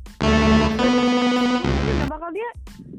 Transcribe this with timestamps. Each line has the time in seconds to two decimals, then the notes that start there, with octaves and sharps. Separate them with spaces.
0.21 D2 A3
0.79 B3
1.64 C#2